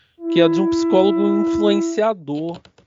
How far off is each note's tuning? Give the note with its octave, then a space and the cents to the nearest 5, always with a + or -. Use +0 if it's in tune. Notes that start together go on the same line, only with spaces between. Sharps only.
E4 +15